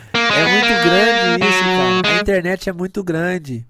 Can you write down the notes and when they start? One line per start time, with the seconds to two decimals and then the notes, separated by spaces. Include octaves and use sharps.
0.15 A#3
0.30 G#3
0.46 B3
0.62 A#3
1.42 F#3
2.04 G#3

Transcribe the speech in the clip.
É muito grande isso, cara. A internet é muito grande.